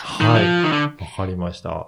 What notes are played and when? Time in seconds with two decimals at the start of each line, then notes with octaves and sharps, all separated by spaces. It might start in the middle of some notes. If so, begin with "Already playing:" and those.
0.21 D#3
0.35 F3
0.63 D#3
0.72 D3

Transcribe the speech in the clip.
はい。わかりました。